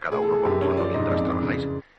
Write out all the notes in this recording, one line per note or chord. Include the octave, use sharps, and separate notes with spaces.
A2 G#4
A4
E3 G#4
F#2 G4
F#2 C#5
F3 D5
G#2 D#5
F2 D5
E3
C#3